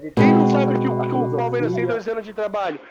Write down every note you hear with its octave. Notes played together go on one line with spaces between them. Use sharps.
B2 G#3 C4